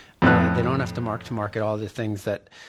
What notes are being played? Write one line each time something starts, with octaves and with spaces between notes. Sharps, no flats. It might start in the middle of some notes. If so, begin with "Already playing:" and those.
F2 A2 B4 F#6